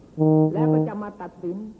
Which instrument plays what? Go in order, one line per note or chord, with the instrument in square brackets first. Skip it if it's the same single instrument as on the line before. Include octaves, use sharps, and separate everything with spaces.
[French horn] D#3
D#3